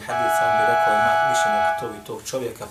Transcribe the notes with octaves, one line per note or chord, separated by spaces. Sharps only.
E5 F#5 G#5 D6 F#6